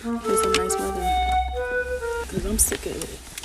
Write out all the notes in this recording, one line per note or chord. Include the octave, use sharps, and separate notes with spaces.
A#3
A4
G4
F#5
B4
A#4